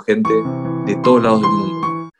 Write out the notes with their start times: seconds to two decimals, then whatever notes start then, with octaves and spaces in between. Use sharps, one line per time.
0.25 E3 C#6
0.45 C3
0.65 E3
0.84 C3
1.04 C3 C6
1.24 E3
1.43 E3 C6
1.63 E3
1.83 E3 C#6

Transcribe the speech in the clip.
gente de todos lados del mundo.